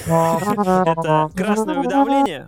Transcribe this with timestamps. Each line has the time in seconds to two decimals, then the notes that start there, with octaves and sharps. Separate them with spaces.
0.06 E3
0.40 F#3
0.45 G#3
0.56 G#3
0.65 F#3
0.85 E3
0.96 E3
1.05 D#3
1.36 F#3
1.46 G#3
1.56 A3
1.66 D#4
1.75 C#4
1.84 B3
1.92 C#4
2.07 C#4